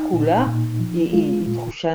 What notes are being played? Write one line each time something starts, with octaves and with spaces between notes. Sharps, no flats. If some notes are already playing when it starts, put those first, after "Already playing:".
Already playing: D#4
A#2
A#2
F3
G#3 F4
A#2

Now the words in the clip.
כולה היא, היא, היא תחושה